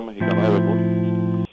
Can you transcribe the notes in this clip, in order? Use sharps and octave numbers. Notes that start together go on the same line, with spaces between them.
A2 F3 C4 E4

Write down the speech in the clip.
Mexicana de Béisbol.